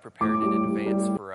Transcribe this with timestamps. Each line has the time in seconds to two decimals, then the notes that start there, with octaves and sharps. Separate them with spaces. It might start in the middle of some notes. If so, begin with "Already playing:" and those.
0.21 A2 D6
0.42 G3
0.65 A2
0.86 G3